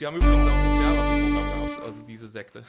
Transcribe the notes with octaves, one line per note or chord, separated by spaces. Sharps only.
G1 D4